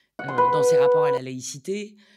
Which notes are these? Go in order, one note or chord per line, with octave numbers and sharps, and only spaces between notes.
F#5
C6
B4